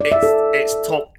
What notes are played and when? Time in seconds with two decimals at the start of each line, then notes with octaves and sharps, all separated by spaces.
0.01 D5
0.12 E5
0.23 A4